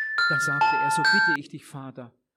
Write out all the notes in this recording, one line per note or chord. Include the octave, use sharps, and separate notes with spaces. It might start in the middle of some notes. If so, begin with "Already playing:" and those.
Already playing: A6
F6
A5
G6